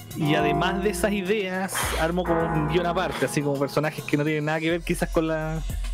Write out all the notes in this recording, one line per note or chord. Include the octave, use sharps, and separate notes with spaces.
F3 G3 E5
E3 F3 G#3 A#3 B3